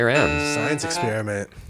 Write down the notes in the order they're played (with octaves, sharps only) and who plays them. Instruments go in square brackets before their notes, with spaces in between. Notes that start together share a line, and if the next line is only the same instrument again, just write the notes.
[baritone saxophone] D3
E3
F3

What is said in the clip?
around. Science experiment.